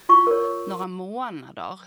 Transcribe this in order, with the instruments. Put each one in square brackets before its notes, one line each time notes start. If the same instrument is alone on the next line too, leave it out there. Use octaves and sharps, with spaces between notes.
[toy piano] F4 C#6
A#4 C#5